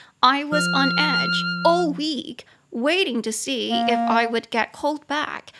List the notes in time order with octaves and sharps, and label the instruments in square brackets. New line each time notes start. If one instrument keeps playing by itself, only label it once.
[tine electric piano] F3 [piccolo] F6
[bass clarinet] A#3